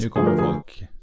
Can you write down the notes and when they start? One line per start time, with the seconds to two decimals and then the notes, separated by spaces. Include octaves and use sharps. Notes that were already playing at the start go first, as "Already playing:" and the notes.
0.16 D2 D3 F3 G#4
0.27 A#4
0.38 G#4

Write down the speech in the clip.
nu kommer folk